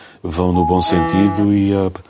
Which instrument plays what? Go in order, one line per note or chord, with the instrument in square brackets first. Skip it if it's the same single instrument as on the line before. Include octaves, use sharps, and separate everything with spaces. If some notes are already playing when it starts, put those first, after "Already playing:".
[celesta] G#5
[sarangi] E3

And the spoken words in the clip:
vão no bom sentido e a,